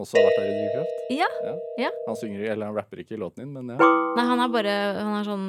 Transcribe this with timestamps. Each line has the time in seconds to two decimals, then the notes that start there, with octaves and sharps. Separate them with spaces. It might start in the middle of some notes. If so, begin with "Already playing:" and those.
0.15 A#4 B4 D#5 E5
3.79 E4 B4 G5 C6 D6 D#6